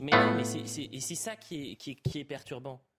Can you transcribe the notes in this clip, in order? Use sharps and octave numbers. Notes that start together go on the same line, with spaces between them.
A2 A3 B3 F4 F#5